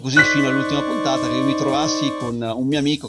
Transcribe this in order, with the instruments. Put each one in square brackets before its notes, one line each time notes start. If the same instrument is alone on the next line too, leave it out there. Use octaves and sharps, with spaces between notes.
[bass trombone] D#4 [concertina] C5 D5 C#6 [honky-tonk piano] F#6 B6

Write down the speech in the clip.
così fino all'ultima puntata, che io mi trovassi con un mio amico